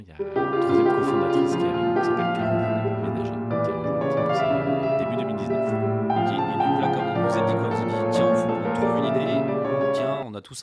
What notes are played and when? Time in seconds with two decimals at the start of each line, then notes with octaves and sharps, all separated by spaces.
0.19 G3
0.36 C#3 G4
0.52 G3 F4
0.69 C#3 F4
0.86 G3 G4
1.02 C#3
1.08 F4
1.19 G3
1.30 F4
1.35 C#3
1.52 F3 F4
1.68 A#2
1.74 F4
1.85 F3
1.96 G4
2.02 A#2
2.18 F3 F5
2.35 A2
2.40 E5
2.51 F3
2.63 A2 E5
2.84 G3
3.02 A#2
3.18 G3
3.35 A#2
3.51 E3 D5
3.67 G3
3.84 C#3 D5
4.01 C#3 C#5
4.17 E3 D5
4.29 G3 F5
4.39 E5
4.51 C#3
4.61 E5
4.67 C#3
4.83 G3 E5
5.00 A#2
5.17 G3
5.33 A#2
5.50 G3 E5
5.67 A2
5.83 G3
6.00 A2
6.10 G5
6.16 F3 F5
6.33 C#3
6.38 A5
6.49 F3
6.60 G5
6.66 C#3
6.82 F3 G5
6.99 A2 F5
7.15 F3 D5
7.24 A#4
7.32 A2 C#5
7.48 F3 A#4
7.65 A#2
7.71 A4
7.82 F3
7.93 C#5
7.98 A#2
8.15 F3 C#5
8.32 A#2
8.48 F3 A4
8.65 A#2 A#4
8.82 G3 D5
8.98 C#3
9.03 E5
9.14 G3
9.26 E5
9.31 C#3
9.48 G3 D5
9.65 C#3 C#5
9.81 G3 C#5
9.97 C#3 E5